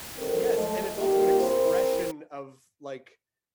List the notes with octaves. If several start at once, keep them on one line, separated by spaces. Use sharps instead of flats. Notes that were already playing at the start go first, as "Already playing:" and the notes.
F#2 D#3 C4 A4 A#4 C5
F3 G#3 A3 F4 A4 D#5
D#3 G3 A#3 F4 G4
C4 E4 G#4 A#4 C5